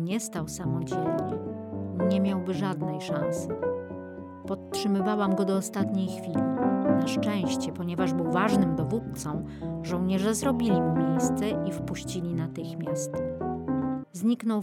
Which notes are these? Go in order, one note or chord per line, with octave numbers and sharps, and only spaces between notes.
A3
D2
C3
F#3 F#4
E4
G2 F#4
A4
A3
G2
A3 C5
F#2
D3
F#3
E3 D5
C5
F#2
A4
F#2 B4
F#2
F#2
F#2
F#2 G4
F#3 F#4
F#3 E4
A3
A2
F#3
A2 C4
B3
G3 C4
D4
A2 C4
C4
A2 D4
F#2 C4
F#2
F#2 C4
E3 B3
B3
D2 C4
C3
D2
D2
E3
E2
E2
E2
E3 B3
E3 C4
B3
E2 C4
E3 D4
C2
C2
C3
E3
D3 C5
E2 C5
E2 F#4
D3 C4
C4